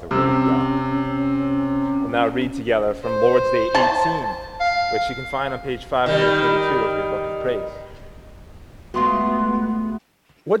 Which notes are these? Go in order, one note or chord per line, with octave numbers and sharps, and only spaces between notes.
C3 C#4 E6
C5
A5
F5
D#3 G3
G#3 A3 B3 F4 F#4 C6